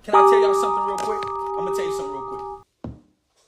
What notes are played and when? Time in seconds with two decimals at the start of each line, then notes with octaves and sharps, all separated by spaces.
0.13 G4 G#5 A#5 D6 D#6